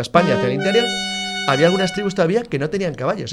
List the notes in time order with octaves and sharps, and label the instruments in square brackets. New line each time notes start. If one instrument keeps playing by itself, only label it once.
[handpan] G3 [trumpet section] D#4
[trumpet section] F#5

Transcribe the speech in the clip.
España hacia el interior, había algunas tribus todavía que no tenían caballos.